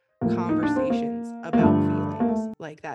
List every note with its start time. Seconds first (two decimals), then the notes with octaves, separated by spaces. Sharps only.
0.21 A2 F3 A#3
0.49 D#4
0.63 D4
0.76 C4
0.90 A#3
1.53 A#3
1.59 G2 D3 F3 A3
2.20 A#3
2.28 A3